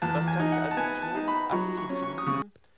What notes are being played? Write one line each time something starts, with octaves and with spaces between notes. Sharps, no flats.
E2 A5
G#5
D#4
F#5
A5
B3 G#5
A5
D#4
B5
F#3 C#6
C#6
C#4
C#6
D#6
C#3 C#6